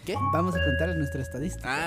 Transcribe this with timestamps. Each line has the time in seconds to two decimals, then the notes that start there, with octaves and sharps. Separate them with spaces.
0.14 G2 G#5 C#6
0.53 E2 C#5 G#6 F7
1.38 A1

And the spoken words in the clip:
qué? Vamos a contar nuestra estadística.